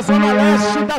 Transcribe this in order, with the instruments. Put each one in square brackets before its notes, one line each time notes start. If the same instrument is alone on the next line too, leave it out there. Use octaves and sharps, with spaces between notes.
[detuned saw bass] G#3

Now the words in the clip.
zona leste da